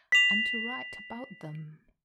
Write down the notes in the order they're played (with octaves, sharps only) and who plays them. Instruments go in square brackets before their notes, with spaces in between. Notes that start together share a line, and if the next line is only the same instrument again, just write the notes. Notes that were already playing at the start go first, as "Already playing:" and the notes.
[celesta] B6 F7